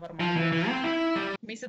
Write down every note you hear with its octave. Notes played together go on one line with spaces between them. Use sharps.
F3
E3
E3
C4
E4
G3